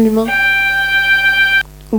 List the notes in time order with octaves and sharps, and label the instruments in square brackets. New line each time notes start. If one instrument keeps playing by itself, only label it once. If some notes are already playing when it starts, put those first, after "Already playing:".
[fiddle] G5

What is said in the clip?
l'humain. On